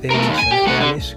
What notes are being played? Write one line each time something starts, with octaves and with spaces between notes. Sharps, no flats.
A3 A#4
D#2
G#5
G4
A3 F#5
D3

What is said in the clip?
de emisiones reales,